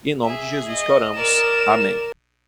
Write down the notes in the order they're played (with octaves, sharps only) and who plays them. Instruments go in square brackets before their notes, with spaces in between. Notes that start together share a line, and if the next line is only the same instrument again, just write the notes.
[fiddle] G#4 E5
D#5
[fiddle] A#4 D5 [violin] E7